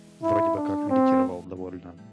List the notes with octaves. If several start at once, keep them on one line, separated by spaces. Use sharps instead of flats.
E4
D4
C4